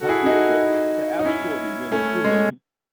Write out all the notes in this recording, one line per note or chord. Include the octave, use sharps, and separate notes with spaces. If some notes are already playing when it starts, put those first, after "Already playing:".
Already playing: F#4 A4
E4 G#4
D#4 F#4
D#4
C#4 E4
A3 C#4
G#3